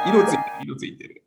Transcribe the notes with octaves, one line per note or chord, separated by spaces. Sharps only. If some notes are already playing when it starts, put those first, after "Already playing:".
Already playing: G3 A#3 D#4 G#5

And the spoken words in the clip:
色ついてる色ついてる。